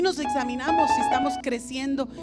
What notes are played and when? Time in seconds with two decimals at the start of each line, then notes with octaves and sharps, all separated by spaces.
0.25 G#5
0.68 G#5
0.78 A5
0.89 A5
1.00 G#5
1.11 F#5